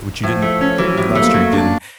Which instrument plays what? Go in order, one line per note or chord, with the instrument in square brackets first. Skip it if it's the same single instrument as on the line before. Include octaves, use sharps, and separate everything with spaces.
[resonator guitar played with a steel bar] A2 [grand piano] F3
[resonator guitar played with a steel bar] A3
C#4
[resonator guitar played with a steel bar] E3 [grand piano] F#3
[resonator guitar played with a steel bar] A2 [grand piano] G3
[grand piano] B3
[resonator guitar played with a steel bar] A3
[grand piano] A#3
[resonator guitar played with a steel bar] F#3
D4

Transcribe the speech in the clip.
which you didn't last year, you didn't,